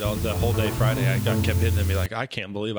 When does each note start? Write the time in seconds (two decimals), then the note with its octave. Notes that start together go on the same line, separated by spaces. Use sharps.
0.05 A2
0.17 E2
0.29 F2
0.41 G#2
0.54 A2
0.66 B2
0.78 B2
0.90 C3
1.02 B2
1.15 G#2
1.26 A2
1.39 F2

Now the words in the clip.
All, the whole day Friday, I, I kept hitting and be like, I can't believe